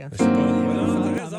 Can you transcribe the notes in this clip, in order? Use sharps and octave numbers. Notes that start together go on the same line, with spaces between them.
G2 D#3 F#3 A#3 C4
G2 D#3 F#3